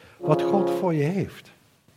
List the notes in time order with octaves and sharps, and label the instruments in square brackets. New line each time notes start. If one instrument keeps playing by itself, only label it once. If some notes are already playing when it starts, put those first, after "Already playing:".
[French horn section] C#3 F3 F4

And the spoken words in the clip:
wat God voor je heeft.